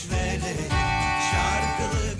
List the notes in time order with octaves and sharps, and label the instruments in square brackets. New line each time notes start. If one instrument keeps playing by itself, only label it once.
[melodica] D4 [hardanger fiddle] F#4 G4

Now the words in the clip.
işvelerin Şarkılı